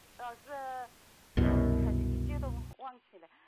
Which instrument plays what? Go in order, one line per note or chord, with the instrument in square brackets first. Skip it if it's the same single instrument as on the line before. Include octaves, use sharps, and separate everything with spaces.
[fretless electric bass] C2 F#2 B2